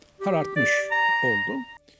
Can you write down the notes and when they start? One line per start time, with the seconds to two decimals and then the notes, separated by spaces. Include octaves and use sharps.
0.21 G4
0.56 D5
0.91 A#5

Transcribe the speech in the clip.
karartmış oldu.